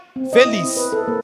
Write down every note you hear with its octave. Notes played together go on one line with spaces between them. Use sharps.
C4
D#5
E4
C4
B4
A4
A#3